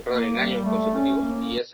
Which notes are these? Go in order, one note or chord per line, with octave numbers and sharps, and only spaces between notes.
A#3
G3
A3
C#4
A#3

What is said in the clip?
perdón, en años consecutivos y es